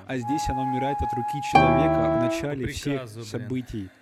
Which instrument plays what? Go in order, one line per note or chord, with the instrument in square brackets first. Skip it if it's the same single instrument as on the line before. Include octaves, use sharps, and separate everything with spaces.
[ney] G#5
[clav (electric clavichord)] D#2 C#5 [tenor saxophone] E4 [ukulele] G5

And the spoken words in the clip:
А здесь она умирает от руки человека в начале всех блин.